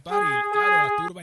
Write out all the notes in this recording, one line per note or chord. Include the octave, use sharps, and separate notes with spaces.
G#4
G#4